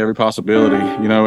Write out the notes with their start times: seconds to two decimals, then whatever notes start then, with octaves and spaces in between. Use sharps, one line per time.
0.56 D4
0.62 C#4
0.68 D4
0.74 G4